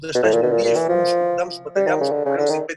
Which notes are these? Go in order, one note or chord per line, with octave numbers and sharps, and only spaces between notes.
B2
A2
A#2
B2
A#2
A#2
E3
F3
G3
D#3
C#3
D3
C#3
D3
D#3